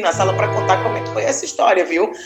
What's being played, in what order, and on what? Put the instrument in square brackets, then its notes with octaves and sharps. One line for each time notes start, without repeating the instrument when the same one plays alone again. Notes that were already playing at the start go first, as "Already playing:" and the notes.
[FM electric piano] A2 D#3 [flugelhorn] E4 [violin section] F4 G4 B4 [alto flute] A#4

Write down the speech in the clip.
na sala para contar como é que foi essa história, viu?